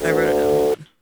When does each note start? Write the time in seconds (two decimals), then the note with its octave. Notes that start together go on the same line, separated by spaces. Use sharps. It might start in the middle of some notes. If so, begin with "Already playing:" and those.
0.01 D2